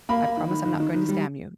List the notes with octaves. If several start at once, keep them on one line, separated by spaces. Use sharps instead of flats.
A#3 B5
A#3
D#3
D#3
D#3
D#3
D#3
G3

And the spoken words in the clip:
I promise I'm not going to spam you.